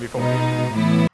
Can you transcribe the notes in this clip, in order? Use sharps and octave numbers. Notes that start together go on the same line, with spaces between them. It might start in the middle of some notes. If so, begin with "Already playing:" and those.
B2 G#3 D#4
A2 E3 B3 E4